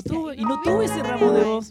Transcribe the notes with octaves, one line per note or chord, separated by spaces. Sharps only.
A#5 D#6
A1 C#5 A#6
F#3 B3 D4 G#4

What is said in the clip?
tuve, Y no tuve ese ramo de voz.